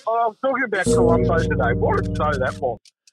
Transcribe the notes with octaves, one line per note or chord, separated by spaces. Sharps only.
A#1 G2 B2 A#4